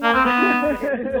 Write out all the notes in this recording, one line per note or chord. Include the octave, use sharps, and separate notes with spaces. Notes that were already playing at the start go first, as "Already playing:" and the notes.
A#3
C4
B3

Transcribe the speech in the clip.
magazine. but